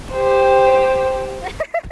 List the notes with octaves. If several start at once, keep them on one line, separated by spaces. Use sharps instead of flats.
G4 C5